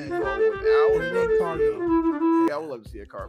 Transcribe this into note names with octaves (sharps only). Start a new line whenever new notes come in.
F4
A4
G4
A4
G4
A4
C5
A#4
A4
G4
A4
G4
F4
E4
E4
D4
E4